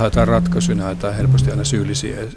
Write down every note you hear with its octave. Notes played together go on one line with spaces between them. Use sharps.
F3
C3
C#3